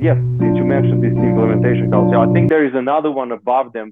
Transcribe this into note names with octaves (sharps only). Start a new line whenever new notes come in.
B2
F#3 A#3 D4 F4
B2
F#3 A#3 D4 F4
B2
F#3 A#3 D4 F4
B2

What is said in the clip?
Yes, since you mentioned this implementation council, I think there is another one above them,